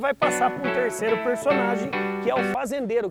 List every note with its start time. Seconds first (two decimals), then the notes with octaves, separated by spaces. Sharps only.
0.22 F#3 B3 D4 F#4 B4
0.64 F#3 C#4 E4 A4
1.07 A3 E4 A4
1.50 G3 D4 F#4 A4
1.93 G3 D4 F#4 B4
2.36 G3 B3 F#4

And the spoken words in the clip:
vai passar para um terceiro personagem, que é o fazendeiro,